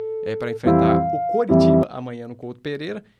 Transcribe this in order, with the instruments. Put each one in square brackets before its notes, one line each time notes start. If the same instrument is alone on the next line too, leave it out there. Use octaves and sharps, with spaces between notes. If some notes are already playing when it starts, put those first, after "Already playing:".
Already playing: [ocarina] A4
[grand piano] F2 E3 G3 C4 E4 [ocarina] F5
[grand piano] F2 E3 G3 C4 E4 [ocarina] E5